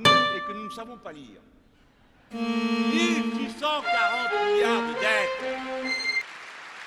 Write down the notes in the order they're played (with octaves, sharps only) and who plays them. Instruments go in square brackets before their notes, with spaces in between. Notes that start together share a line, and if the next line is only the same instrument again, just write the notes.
[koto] D5
[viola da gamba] A3 A#3
[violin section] F5
G#4
A#3
C5
C4
C7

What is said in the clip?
nous et que nous ne savons pas lire. 1640 milliards de dettes.